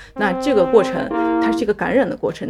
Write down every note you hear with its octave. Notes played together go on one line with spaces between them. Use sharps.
C4
A#3 E4